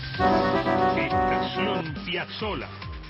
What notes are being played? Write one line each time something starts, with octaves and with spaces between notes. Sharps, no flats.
G2 F#3 B3 F#4
E4
F#4
E4 G4
G2 F#3 B3 E4 G4
F#4
E4
G2 F#3 B3 F#4
G2 F#3 B3 F#4